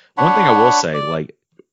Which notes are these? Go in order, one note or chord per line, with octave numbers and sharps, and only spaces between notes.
D4 C#5 F#5 B5
D5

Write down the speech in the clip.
One thing I will say, like